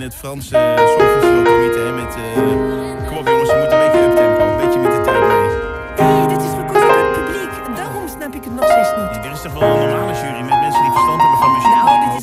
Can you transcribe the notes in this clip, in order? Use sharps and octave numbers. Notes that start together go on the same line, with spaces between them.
D#4
A#4
G#4
F4
A#4
C3 G#3 D#4
A#4
D#5
D#4
F4
D#4
D#4
F4
G#4
C5
A#4
G#4
A#4
C3 D#3 G#3
G#4
A#4
C5
D#5
F5
A#2 G#3 D#4
G#5
A#5
C6
A#5
C6
A#5
G#5